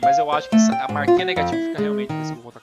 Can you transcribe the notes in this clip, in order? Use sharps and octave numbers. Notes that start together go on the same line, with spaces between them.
F5
C5
A3
G5
G#2
F4
F#4
F2
E4
G#3
D#3